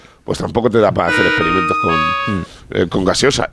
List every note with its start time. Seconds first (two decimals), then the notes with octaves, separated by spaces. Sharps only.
1.07 D#4 A#4 B4
1.41 D#6
1.90 C#5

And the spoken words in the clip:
pues tampoco te da para hacer experimentos con, eh, con gaseosa.